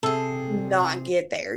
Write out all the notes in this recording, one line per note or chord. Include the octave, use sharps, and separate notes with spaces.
C3 G#4 A4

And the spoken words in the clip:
not get there.